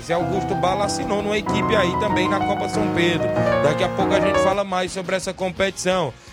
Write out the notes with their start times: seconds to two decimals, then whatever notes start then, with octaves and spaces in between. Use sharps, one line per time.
0.11 F#5
0.20 E2 C3 E3 F5
0.36 F#5
0.51 G5
0.67 G#5
0.83 G2 E3 G5
1.46 F2 C3 D#3 F#3 B5
1.62 C6
1.78 C6
1.94 B5
2.09 G#2 D#3 F#3 A#5
2.25 C6
2.41 F#5
2.57 F#5
2.73 G#2 D#3 F#3
3.20 D#5
3.36 A#2 F3 D#5
3.46 D5
3.52 C#5
3.67 C5
4.00 F#2 D#3 F#3
4.11 D#5
4.22 D5
4.34 C#5